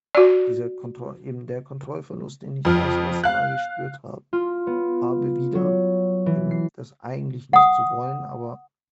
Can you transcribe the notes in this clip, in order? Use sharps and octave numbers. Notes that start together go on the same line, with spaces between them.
F#4 D5
F2 F3 F6
F5 F#6
F4
B3
F#3
E3
C7
F#5 D#6